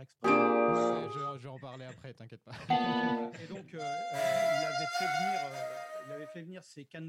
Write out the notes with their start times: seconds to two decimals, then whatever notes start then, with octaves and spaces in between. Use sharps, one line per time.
0.24 A#2 A#3 C4 D4 G4 G#4 D7
2.70 A#2 A#3 B3 F#5 A5
3.78 F5
4.15 E5
4.94 F#5
5.52 D#5